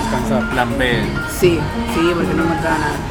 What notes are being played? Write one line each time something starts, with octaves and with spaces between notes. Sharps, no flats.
A3
A3
F6
C#4
C#2
F6
G1
A#3
D#6
F#2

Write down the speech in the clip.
descansar. Plan B. Sí, sí, porque no encontraba nada.